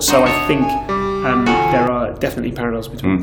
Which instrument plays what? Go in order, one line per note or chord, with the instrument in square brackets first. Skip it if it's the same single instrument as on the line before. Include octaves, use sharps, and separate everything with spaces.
[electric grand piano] D4 [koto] D#4 F#4 C5
[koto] C#5 E5 A5 [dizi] D#6
[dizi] G#5
[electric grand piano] G3 [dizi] D6
[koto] D#3 C#4 F#4 [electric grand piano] F4 A4 [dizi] G#5